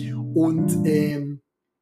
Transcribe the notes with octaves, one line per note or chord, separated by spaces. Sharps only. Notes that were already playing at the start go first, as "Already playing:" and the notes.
Already playing: B2 A3 D4
A2 E3 G3 D4 F4